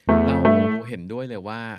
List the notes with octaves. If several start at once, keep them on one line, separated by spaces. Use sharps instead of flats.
E2 A3
F2
G2 A3